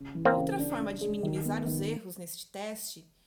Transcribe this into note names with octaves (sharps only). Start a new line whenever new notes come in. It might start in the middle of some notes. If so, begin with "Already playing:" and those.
Already playing: C#3
E3
A#3 C4
C#3
D4
D4
G#3
D#3
B3
D#3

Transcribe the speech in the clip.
Outra forma de minimizar os erros neste teste